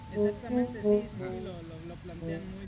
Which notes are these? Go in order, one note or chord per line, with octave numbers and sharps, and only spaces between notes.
G#3
B3
G#3
F#3
E3